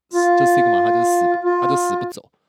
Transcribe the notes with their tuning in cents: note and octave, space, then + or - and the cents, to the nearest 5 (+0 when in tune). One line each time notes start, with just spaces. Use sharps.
F4 +5
F4 +20